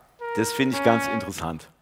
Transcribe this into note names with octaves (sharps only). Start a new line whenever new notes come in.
A#4
C#4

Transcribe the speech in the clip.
das finde ich ganz interessant.